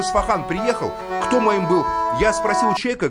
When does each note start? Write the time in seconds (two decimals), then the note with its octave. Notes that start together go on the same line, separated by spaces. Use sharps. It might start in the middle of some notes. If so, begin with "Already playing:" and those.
Already playing: F#4
0.14 F#3
0.35 F#3
0.56 A3 A4
0.78 F#3
0.99 F#3
1.10 F#4
1.20 E4 A4
1.40 A3
1.61 E4
1.83 E4
2.04 A3
2.24 E4
2.46 F#4